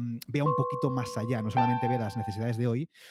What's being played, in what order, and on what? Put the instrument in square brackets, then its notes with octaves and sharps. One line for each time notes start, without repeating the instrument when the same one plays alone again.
[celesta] B4 C6 C#6
[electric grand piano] G5 A5